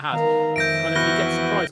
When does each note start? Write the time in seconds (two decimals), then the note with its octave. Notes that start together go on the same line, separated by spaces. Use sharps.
0.11 D#3 G#3 B3 F5 A#5
0.56 F2 G#3 E5 G6 A#6 D7
0.95 E3 B3 F#4 F6 A#6 G7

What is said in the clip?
has kind of he gets surprised